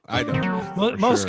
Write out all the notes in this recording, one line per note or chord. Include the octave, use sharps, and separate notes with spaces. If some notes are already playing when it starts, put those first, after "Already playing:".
D4
C4
D#3
F#3 A#3
A3
G3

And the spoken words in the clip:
I don't. Most sure.